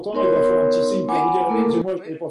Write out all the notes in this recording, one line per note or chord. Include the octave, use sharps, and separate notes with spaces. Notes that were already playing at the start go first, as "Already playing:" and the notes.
B3 D#4 A#4 C#5 C6
F#5 G#5 B5 D6
A3 A#3 E4 A4 A#4